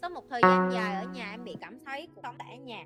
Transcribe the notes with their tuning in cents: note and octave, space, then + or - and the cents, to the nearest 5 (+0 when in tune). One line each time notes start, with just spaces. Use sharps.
F#3 -15